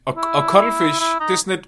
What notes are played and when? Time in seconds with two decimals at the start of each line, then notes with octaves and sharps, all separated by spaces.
0.16 E4
1.00 E4
1.20 D#4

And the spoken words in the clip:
Og, og cuttlefish, det er sådan lidt...